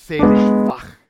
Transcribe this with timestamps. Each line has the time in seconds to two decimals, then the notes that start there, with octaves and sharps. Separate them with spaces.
0.19 D4
0.23 G#3 B3